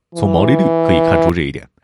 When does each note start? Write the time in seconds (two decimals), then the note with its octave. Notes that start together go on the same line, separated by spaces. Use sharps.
0.15 E3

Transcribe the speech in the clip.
从毛利率可以看出这一点，